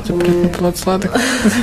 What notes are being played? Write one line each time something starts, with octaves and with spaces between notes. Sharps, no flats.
F3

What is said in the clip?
Запретный плод сладок.